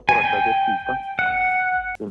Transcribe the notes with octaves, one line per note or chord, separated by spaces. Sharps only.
G#5
G5
F#5